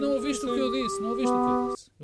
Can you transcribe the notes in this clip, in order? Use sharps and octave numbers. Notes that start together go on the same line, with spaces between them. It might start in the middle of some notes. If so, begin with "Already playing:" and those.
Already playing: G#4
G4
G4
B3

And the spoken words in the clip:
Não ouviste o que eu disse. Não ouviste o que eu disse.